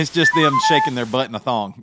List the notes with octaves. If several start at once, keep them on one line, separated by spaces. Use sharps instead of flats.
A6
B5
D#6
C6
A5